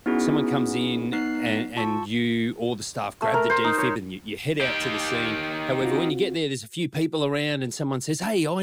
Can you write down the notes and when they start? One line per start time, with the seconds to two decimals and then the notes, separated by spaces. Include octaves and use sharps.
0.06 B3 C#4 D#4 E4 F#4 G#4
1.12 B3 D#4 F#6 C7
1.76 F4 A5 C#6 E6
3.22 A3
3.34 A#4
3.50 C5
3.64 D#4
3.78 C#5
4.61 D#3 G4
5.81 C4 F4 F#4